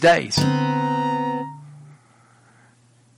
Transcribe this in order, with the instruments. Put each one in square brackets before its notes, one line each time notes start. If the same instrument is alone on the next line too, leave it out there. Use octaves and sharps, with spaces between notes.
[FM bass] D3 [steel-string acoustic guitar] B3 C4 [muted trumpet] A#5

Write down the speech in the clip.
days.